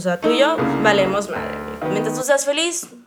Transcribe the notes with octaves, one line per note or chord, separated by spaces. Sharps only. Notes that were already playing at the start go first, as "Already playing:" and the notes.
A3 D#4 E4
C2 C#3 A#3
D2
D#3 B3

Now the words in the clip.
sea, tú y yo valemos madre, mi hijo. Mientras tú seas feliz,